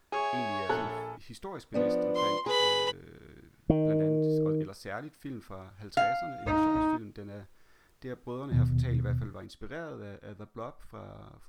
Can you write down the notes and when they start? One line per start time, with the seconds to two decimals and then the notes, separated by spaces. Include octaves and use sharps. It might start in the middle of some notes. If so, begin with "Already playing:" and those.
0.12 G#4 C#5 E5 G#5 C#6
0.69 A#1 A4 G#5 F#6
1.74 F3 B3 D4
2.15 C6
2.46 G#4 B4 B5
3.70 D#3
5.97 F5
6.46 D#4
8.51 D#2 B2